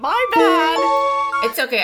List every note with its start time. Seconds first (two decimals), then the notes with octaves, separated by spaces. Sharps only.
0.10 D6
0.36 E4 A#4 E5
0.76 C#5 A5 C#6
1.32 C#6 F6